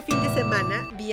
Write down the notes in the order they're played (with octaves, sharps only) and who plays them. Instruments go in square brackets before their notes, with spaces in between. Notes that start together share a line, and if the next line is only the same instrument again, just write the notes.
[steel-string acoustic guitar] E2 [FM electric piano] A2 [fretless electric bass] C3 F#3 G#3 [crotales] D6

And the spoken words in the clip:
fin de semana vi